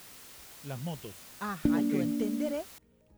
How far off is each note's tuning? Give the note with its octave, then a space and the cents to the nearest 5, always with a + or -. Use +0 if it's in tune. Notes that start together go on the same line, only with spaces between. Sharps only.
A#3 +10 D4 -15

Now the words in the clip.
Las motos. Ajá, yo entenderé